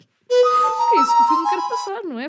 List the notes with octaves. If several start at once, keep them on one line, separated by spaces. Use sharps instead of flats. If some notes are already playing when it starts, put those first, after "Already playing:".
B4
D#6
A5
A#5
E6
A#5
C6
G#5
B5
B5